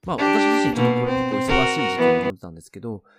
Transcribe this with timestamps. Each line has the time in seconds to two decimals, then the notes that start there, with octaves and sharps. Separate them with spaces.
0.18 D4 G4
0.76 B2 A#3
1.05 C4
1.47 F#4 A#4
1.97 E3 B3